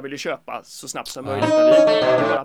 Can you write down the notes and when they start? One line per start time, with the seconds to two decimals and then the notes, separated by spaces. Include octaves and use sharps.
1.42 D#4
1.71 C#4
1.87 A3
2.02 B2
2.18 A2